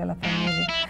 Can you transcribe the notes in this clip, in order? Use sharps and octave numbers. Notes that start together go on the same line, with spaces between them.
G#2
F5
E4